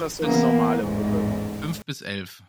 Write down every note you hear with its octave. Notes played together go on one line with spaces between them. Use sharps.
E3 A#3 B3
A1 E2 G#2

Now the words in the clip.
das so eine normale Gruppe? Fünf bis elf.